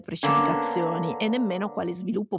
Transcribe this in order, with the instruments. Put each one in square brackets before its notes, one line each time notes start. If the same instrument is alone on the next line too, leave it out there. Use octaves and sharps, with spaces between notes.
[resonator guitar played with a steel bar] D3 A#3 B3 C#4 D4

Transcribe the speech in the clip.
precipitazioni e nemmeno quale sviluppo